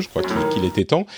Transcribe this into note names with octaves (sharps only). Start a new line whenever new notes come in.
F#3
F#2
A2
D#3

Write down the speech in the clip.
Je crois qu'il était temps.